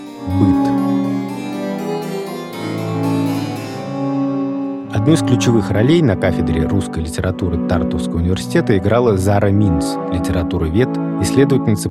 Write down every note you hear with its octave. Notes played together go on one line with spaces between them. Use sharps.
B2 G3 C#4
E3 G3 B3
A2 E3 A3 C#4
C#3 G3 C#4
A2 G3 C#4
D3 G3 B3
D3 F#3 B3
B2 G3 B3
E3 G3 C#4
E3 A3 C#4